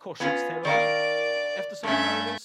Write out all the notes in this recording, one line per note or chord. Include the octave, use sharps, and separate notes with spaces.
B3 C#4 F4
D#3 A#4 D5 F5
G2 A3 C#4 E5